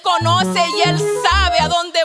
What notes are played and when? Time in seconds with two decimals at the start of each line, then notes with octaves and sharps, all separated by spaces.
0.09 A5
0.21 A2
0.40 F#3
0.56 C6
0.73 G#4
0.85 D#3
0.99 G#4
1.15 B4
1.31 C#2
1.47 F5
1.59 E2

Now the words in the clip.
conoce y Él sabe a dónde